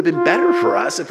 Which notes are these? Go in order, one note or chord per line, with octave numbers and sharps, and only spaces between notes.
F4